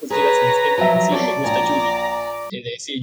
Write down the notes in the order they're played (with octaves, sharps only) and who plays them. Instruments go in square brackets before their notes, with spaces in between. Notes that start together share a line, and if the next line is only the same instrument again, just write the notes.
[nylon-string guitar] G#4 [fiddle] B4 C#5 [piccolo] A#5
[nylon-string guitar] F3 F#3 [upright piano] E5 A5
[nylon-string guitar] F#4 [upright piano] C#5 A5 [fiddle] D5
[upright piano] A#1 G#5 [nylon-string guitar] C#5 [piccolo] A#5